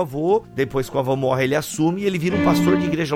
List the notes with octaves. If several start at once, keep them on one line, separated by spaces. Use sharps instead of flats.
F2 D4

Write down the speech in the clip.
avô, depois que o avô morre, ele assume e ele vira um pastor de igreja